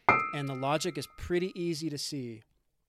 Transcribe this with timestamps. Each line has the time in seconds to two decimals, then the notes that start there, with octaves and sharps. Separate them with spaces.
0.09 D#6 E6 C7 D7